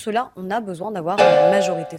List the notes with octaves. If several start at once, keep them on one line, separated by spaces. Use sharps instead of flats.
C5 D5 F5 F#5 G#5 A5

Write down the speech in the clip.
cela, on a besoin d'avoir une majorité